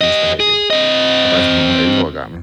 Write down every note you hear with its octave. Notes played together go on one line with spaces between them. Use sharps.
G4 D#5
G#4
C4 D#5